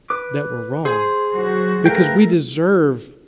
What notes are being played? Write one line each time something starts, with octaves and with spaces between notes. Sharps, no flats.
B4 D6
G#4 C5
F#3 F#4
A3 A#4 B4 F5 G5